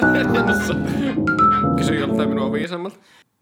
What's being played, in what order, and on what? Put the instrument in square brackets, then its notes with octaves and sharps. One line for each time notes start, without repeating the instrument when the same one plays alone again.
[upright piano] B1 [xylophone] F#6
[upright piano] A#2 G3
[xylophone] F6
[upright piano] E1 [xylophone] F#6
[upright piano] E2 C#3
A1
G#2 D#3 F#3
[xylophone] F6
[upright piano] E1 [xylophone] E6
[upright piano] E2 C#3 F3 A#3
A2
F#3 A3 C#4